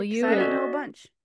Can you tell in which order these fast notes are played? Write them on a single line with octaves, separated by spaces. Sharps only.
A4 C#4 D#5 D5 F#4